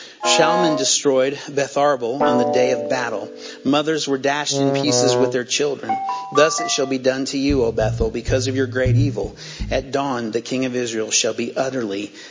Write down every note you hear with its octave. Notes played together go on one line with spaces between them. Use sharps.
B3 F4 D#5 G#5
B3 D4 A4
C#3
B2
G5
B5
D6
F5
F1
A#1
C#3
A2
A#2
G3
D#3
G#1